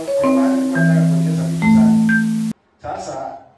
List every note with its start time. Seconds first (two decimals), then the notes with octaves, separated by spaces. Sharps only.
0.08 C#5
0.24 C4
0.75 E3
1.62 A3
2.09 G6